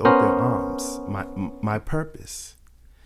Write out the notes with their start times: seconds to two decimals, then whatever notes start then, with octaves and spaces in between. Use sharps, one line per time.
0.05 B3 C#4 A#4 C5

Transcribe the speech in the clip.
open arms, my my purpose.